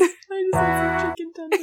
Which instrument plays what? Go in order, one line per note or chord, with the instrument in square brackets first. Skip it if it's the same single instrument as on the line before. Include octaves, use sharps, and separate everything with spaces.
[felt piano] E2 [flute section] E4 F#4 E5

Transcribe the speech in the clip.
I just want some chicken tenders.